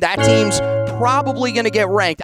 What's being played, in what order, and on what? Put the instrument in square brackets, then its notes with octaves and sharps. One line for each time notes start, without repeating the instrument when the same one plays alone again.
[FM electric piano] A2 C#4 C#5 F#5 C6 F6